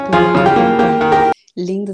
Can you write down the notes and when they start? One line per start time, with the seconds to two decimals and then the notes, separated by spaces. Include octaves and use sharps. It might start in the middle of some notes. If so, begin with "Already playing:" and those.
Already playing: C#4
0.13 F3 F4 G#4
0.35 C#3 F4
0.46 G4
0.56 A#3
0.79 A#3 G4
1.01 D#3
1.12 G4 A#4